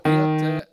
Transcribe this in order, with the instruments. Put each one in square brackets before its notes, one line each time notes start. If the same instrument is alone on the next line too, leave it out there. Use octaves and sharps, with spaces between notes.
[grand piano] D#3